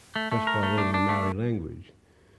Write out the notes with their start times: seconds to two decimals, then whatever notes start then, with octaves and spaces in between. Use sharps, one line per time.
0.16 A3
0.32 A3
0.47 A#4
0.63 A3
0.78 D4
0.94 D4
1.09 A3